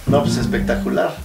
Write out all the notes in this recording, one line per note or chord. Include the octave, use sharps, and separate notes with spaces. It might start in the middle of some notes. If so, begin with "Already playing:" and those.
A#2 F3
A#2 F3
F1 G3
F1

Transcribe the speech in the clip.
No, pues espectacular.